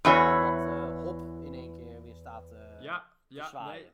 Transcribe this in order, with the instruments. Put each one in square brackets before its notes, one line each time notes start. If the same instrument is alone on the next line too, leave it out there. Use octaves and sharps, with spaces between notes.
[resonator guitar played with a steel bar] E2 E3 F#4 C#5